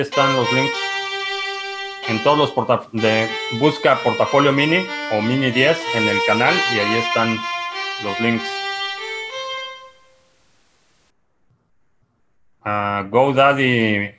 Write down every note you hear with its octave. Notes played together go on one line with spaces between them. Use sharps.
C5
A#4
G4
G4
G4
A4
A4
A#4
C5
A#4
D4
D4
E4
A#4
G4
F4
F4
G4
F4
G4
A4
C5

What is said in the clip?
están los links. En todos los portafolios, de busca portafolio mini o mini 10 en el canal y ahí están los links. GoDaddy,